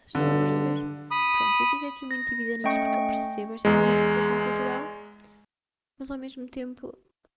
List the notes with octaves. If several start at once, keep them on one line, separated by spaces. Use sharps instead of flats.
B1 G2 D3
B5 D#6
A#6
A3 C#4 D#5 G5 C#6 C#7
E2 G#3